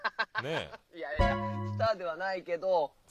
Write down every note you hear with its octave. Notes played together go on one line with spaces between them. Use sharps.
G#2 F4 C#5 B5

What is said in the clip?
ねいやいや、スターではないけど、